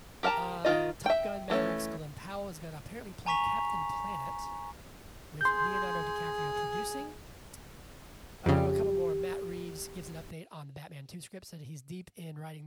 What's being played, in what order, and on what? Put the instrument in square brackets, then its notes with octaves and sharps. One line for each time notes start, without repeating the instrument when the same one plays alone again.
[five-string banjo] G4 A#4 F#5 A5 A#5
D#3 E3 F4 D#5
E5 G5
E3 A3 B3 C#4
[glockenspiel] G#5 A#5 C#6 B6 F7
[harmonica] G#4 [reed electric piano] C6 G6
[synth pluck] F2 C#3 [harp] G4